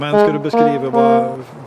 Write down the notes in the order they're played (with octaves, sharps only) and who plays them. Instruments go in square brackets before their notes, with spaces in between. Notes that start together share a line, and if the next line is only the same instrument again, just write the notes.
[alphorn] G#3
A#3
A#3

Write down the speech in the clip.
Men ska du beskriva vad,